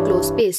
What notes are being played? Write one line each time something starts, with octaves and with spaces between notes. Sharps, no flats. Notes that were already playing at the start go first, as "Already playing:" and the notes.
Already playing: G2 E3 G3 D4 C#5